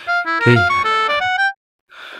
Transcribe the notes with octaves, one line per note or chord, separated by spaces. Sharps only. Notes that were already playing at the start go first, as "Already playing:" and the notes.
F5
E4
A#4
F5
C#6
A4
D5
F#5
G5